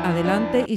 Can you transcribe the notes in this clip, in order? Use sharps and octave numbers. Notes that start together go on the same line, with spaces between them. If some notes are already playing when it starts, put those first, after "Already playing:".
Already playing: E2 F3 D4 E4
D4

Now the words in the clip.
adelante y